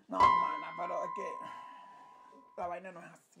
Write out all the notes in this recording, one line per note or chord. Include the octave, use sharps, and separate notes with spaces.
B5 C6